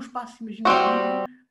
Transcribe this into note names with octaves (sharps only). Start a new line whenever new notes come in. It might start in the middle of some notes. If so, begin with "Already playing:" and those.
G3 C4 F#4